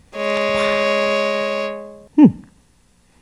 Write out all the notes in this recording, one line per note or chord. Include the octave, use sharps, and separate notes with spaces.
G#3 C#5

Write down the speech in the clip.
Wow. Hmm.